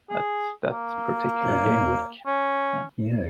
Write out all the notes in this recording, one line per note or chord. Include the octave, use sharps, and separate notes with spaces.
G#4
A#3
C#4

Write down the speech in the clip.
at that particular yeah. game week. Yeah. yeah,